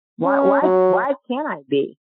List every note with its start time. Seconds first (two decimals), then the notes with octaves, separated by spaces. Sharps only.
0.25 C#4
0.63 F#3